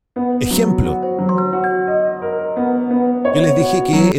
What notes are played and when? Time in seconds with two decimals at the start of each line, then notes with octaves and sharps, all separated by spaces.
0.16 B3
0.51 F#3
0.84 F#4
1.18 F#3
1.53 F#4
1.87 D#5
2.22 A#4
2.56 B3
2.90 B3
3.25 C#5
3.59 F#4
3.93 F#3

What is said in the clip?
Ejemplo. Yo les dije que